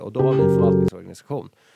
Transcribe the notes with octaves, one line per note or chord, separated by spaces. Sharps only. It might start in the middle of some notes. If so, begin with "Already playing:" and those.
C#3 G4
F#2 A#4
F#2 A4